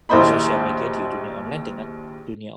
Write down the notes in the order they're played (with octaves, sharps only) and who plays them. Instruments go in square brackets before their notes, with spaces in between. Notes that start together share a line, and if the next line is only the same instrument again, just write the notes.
[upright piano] A#1 D#2 E4 C5 D#5 B5